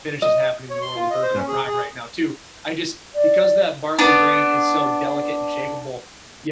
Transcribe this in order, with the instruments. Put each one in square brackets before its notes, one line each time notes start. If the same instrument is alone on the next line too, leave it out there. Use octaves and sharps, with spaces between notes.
[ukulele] D#5
[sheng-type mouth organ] C#5
C6
F4
D#5
C5
C#4
G#4
G#4
[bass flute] D5
[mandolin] B3 D4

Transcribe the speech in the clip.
finishes happening in the world of bourbon Definitely. and rye right now too. I just because that barley grain is so delicate and shapeable, you